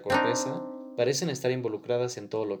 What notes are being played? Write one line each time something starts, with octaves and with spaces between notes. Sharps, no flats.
C4 D4 D#4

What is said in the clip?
corteza parecen estar involucradas en todo lo